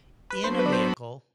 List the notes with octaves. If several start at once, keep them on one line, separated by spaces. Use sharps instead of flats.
B4
F#3 B3 D4 F#4 A4 C5
B4
D5
C5